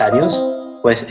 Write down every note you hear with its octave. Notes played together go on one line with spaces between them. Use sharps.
F5
D#5
E4
C4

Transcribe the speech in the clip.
años, pues